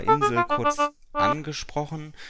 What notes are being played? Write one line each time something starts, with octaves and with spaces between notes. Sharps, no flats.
A4
G#4
F4
D4
D4
D4
D4